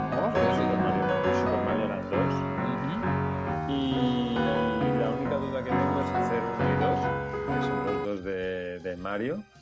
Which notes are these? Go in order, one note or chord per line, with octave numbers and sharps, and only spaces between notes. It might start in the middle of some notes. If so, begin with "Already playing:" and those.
Already playing: G#1 F#5
D#5
F#2 F#3 B3 C#5
D#4
G#1 F#4
B4
C#5
B4
F#2 F#3 B3 C#5
D#5
F#1 C#5
F#2 C#3
F#1
F#2 C#3
D#2
C#3 B3
D#2 B4
C#5
B4
C#3 B3
F#1
F#2 C#3 B3
F#1 F#4
F#2 C#3 B3 B4
F#5
C#2 B4
G#4
C#3 B3 B4
G#4
G#4